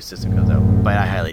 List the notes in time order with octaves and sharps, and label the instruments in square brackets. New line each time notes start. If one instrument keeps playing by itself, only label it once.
[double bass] A1 F#2